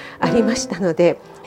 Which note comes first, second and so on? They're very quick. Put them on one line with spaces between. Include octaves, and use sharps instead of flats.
B3 E4 C4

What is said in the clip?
ありましたので